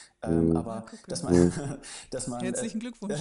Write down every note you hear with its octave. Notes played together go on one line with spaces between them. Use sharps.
E2
F2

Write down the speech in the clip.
Ähm, aber ja, dass man, dass man herzlichen äh, Glückwunsch.